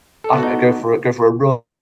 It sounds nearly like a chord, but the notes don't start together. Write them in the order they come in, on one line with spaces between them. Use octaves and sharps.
A4 D5 B3 F#4 D#4